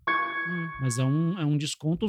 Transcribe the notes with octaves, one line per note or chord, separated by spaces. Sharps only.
C#6 G#6 C#7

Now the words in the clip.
hum. Mas é um, é um desconto.